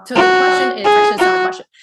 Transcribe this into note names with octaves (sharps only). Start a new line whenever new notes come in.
F#4
G#4
F#4